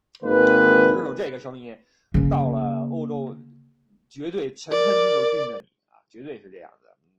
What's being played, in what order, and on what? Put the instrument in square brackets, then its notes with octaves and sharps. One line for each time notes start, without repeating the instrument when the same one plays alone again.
[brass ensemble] G#1 D#3 G#3 A#3 B4
[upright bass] C#3 A#3
[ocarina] A#4 [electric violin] D5